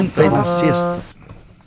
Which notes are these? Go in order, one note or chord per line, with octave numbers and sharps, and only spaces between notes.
D3
G3
A#2
G#3
F3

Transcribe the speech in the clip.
quinta e na sexta.